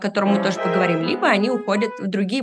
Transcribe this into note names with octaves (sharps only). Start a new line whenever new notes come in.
E3 F3 G3 C#4 E4
G#4 A#4 C5 D#5 E5 G5
G#3 B3
G#4
B4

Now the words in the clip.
котором мы тоже поговорим, либо они уходят в другие